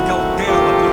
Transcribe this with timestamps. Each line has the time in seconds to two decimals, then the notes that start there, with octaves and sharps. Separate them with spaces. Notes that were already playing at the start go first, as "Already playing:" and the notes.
Already playing: D#2 D#3 F#3 A3 C4 E4 F#4
0.47 F4 G4